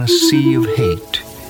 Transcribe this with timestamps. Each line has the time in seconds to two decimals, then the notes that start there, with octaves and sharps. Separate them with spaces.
0.07 F4
0.20 E4
0.31 D#4
0.43 E4
0.54 E4
0.66 A4
0.78 A4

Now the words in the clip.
a sea of hate